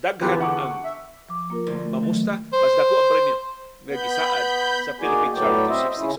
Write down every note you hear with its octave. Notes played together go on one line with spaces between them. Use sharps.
E2 E3 F4 G4 B4
D3 F#5 C#6 D6
E5
F3 D6
A#3 F4 A#4
D2
D#3 E3 F#3
C5
B3 B5 G6
A#3 D#4 F#4 G#4 D5 G#5
A2 F#3 B3 D5 G5
C4 C5 D#5 E5
C#3 C#4 E4